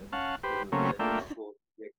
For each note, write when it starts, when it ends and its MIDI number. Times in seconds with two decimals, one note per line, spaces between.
0.13 0.36 61
0.13 0.36 77
0.13 0.36 78
0.13 0.36 81
0.43 0.63 67
0.43 0.63 71
0.43 0.63 72
0.72 0.91 49
0.72 0.91 54
0.72 0.91 57
0.72 0.91 58
0.72 0.91 60
0.72 0.91 61
0.99 1.19 57
0.99 1.19 58
0.99 1.19 62
0.99 1.19 65
0.99 1.19 76
0.99 1.19 79